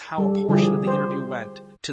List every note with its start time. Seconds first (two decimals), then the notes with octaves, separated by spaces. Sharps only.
0.18 G3 A4
0.49 D3 F3 G3 E4 G4 G#4
0.85 G4 C5